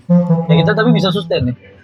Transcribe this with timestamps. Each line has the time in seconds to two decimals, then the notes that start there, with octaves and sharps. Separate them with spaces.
0.10 F3
0.29 E3
0.48 E3
0.88 E3